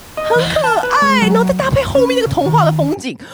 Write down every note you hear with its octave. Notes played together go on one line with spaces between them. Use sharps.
D#5
E3
A5
B4
G#3
F#3
D2
C#4
C#3
D#3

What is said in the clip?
很可爱，然后再搭配后面那个童话的风景，